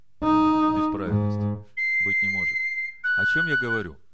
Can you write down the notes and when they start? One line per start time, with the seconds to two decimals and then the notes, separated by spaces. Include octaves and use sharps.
0.23 D#4
1.06 G#2
1.77 C7
3.04 F#6